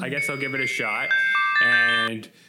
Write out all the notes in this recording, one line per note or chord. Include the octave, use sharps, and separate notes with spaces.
C#7
C#7
C7
E7
C7
G6
D6
A6
G6
G7